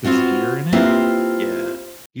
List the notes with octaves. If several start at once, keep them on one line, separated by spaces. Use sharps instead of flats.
B3 C4 F4 F#4
A#3 C4 E4 F4 G4 B4